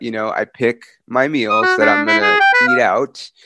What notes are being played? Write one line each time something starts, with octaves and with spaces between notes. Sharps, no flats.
D#6
F#4
D4
E4
G#4
G5
B4
F5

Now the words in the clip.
You know i pick my meals that i'm going to eat out